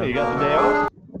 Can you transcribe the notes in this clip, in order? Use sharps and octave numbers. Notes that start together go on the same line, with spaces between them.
B2 A#3 A#4
F#3 A3 A4
A4
G#3 D4 G#4